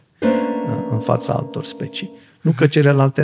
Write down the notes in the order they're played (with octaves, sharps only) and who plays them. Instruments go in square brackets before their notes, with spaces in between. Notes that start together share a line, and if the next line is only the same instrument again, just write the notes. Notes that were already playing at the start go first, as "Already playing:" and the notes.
[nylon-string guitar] A3 A#3 C#4 D4 B4 C5